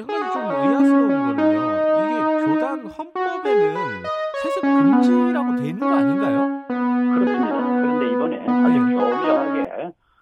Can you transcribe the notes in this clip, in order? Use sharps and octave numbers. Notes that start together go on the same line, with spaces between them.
G#4
F#4
D#4
C#4
C#4
C#4
D#4
F#4
G#4
B4
D#5
C#5
C#4
C#4
B3
C#4
B3
G#4
F#4
D#4
C#4
B3
B3
G#4
F#4
D#4
C#4